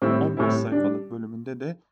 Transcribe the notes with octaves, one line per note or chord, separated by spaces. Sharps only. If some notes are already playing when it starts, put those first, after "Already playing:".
A2 G3 C4 E4
A2 G3 C4 E4
G3 D4